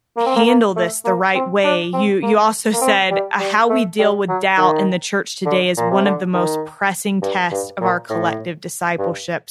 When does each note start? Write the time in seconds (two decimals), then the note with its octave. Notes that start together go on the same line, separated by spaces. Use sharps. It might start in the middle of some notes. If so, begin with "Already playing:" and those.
0.17 A#3
0.26 C4
0.36 A#3
0.46 A#3
0.76 A3
1.05 A#3
1.34 C4
1.64 D4
1.93 C4
2.22 A#3
2.73 A#3
2.81 C4
3.11 G3
3.40 G3
3.69 A3
3.99 G3
4.28 F#3
4.57 D#3
5.46 D3
5.77 A#2
5.91 C3
6.05 D3
6.34 D#3
7.22 G2
7.51 G2
7.81 A#2
8.10 A2
8.98 G2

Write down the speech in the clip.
handle this the right way. You you also said uh, how we deal with doubt in the church today is one of the most pressing tests of our collective discipleship.